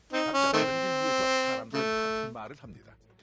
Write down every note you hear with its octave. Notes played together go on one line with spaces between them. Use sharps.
C4 D#4
C#4
D#3 A3 C4
C#3 A3